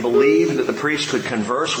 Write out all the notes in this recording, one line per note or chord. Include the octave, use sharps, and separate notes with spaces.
G#4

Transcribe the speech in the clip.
believed that the priest could converse